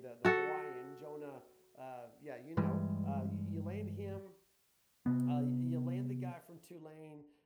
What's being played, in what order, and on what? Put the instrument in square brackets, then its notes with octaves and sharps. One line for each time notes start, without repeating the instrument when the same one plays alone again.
[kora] F#4 A4
[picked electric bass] G2 E3 G3 G#3
C3 B3